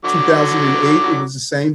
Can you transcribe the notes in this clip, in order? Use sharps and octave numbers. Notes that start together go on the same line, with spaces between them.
D3 F#3 D6